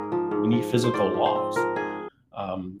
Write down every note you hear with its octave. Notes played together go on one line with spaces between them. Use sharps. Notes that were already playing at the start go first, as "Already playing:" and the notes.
Already playing: G#2 G#4 A#4
F3
G#2
F3
G#2
C5
G#2 D5
F3
C5
C4
F3 A#4
G#2 G#4